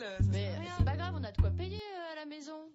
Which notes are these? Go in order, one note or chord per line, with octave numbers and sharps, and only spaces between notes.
G2
F#2
F2